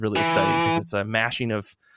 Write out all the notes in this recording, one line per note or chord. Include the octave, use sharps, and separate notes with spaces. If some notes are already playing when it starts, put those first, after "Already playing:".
E3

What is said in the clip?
really exciting because it's a mashing of